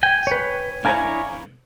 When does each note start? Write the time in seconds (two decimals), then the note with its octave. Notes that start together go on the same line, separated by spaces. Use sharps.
0.03 G5 G#5
0.27 B4 C#5
0.85 D4 E4 C#5 F5 G#5 A#5